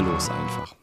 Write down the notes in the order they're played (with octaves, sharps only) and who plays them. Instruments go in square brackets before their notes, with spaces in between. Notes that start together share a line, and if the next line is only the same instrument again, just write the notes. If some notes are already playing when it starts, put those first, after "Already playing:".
Already playing: [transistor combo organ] D#2 D3 F#3
C#5
A#2 F#3 B4